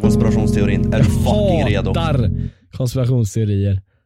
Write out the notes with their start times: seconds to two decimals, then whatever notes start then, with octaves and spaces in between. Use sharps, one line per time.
0.04 F1 A#2 G#3